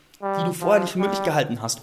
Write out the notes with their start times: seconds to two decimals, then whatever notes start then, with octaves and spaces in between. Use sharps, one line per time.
0.22 G3
0.61 F3
1.00 G3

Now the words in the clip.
die du vorher nicht für möglich gehalten hast.